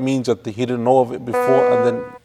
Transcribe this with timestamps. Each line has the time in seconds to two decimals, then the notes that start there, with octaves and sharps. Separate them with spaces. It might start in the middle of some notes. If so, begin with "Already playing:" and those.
1.33 B3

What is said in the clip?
means that he didn't know of it before and then